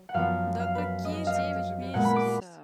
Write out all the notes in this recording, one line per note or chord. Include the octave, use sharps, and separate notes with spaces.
F#5
F#2 F3 B3 F5
F5
B4
D#5
F5
A#2 G#3 B3 F#5
B5
D6